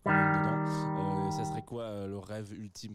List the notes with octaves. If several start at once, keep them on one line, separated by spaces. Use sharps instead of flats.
D#3 G3